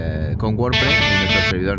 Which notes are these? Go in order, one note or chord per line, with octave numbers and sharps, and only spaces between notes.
A3
G3
A3
D4
A3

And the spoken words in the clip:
con WordPress en nuestro servidor